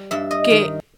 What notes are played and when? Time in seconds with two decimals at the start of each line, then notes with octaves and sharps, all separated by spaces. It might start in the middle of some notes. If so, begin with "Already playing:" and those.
Already playing: G3
0.11 G2 E5
0.31 D#5
0.50 D#3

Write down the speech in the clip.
que